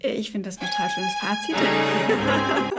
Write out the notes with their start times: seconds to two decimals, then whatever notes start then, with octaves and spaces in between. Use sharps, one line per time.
0.59 G#5
1.53 C#3 G3 A3 D#4 G#4
2.14 C#2 G#2 C4 G#5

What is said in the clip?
Ich finde das ein total schönes Fazit.